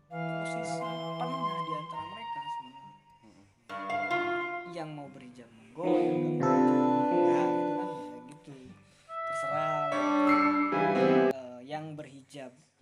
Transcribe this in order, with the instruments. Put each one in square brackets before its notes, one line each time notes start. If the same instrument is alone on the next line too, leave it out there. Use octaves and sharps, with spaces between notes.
[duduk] E3 [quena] F5
[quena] C6
A#5
[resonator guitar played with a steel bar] G2
F5
F4
[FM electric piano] D#3 F3 B3
[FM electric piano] C3 F4 A4 [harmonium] D4 B4
[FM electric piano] F3
[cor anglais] E5
[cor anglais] G3 [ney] D4 [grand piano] C#5
[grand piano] E6 C7 C#7
[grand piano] E3 G3 [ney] F5 [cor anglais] G#5
[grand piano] E3 B3 C4 [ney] G4